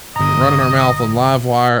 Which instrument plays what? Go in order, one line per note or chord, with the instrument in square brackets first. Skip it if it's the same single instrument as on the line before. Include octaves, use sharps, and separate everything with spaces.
[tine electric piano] G1 A#5 [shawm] D#5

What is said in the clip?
running our mouth on live wire.